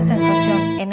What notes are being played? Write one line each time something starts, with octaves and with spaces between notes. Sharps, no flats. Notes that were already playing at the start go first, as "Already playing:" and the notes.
Already playing: A2 E3
E4